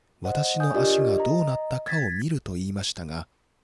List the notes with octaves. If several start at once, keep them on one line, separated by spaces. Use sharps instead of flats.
C5 D#5 F#5
G#5 D#6 G6
D4 F4 G4 A#4 D5 D#5
D#5 A#5
G#6 A6 B6